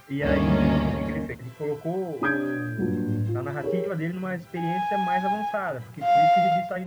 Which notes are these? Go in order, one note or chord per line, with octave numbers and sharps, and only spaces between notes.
D2 G2 D#3 A#3 C#4
D4 C#5 D#6 G6 G#6 D7
G2 A#2 F#3 G3
F4
G4 G#4 A#4 C#5
G#5
F5